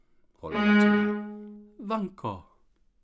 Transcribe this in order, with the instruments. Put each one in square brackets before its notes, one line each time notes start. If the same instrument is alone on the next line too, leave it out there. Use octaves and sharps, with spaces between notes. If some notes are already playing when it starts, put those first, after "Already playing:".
[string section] G#3